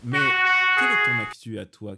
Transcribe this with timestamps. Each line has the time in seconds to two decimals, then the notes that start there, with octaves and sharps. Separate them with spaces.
0.13 F#4
0.45 F#4
0.77 G#4